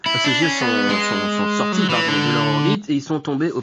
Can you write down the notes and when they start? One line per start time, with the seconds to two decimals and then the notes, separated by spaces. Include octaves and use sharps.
0.06 E4
0.24 D4
0.42 C#4
0.62 B3
0.89 G#3
1.72 F#3
1.90 E3
2.08 D3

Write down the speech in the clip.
ses yeux sont, sont, sont, sortis pardon, de leur orbite et ils sont tombés au